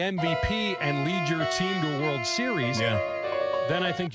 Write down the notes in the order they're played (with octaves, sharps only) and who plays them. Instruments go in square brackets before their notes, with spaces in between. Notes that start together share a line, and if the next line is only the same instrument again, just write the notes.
[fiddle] B4 [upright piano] F5
[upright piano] E5
F5
[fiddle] F4
F4
[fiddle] F#4 [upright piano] E5
[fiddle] F4
[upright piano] D5
C#5
D#5
D#5
[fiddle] F#4 [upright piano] D5
[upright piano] C#5
D5
C#5
F5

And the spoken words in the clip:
MVP and lead your team to a World Series, Yeah. then I think